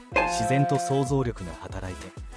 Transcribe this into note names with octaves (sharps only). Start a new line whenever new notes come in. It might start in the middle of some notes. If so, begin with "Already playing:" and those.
F3 C5 G#5 A5